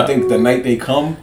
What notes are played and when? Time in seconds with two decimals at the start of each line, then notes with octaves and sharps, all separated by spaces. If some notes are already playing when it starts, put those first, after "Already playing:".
0.12 F#4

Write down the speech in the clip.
I think the night they come.